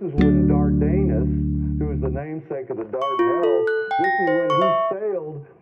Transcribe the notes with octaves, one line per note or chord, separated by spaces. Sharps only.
D2 F#3 A3 D4
C#6
F4
A4
F#6
G5
A#6
C5
C#6
E5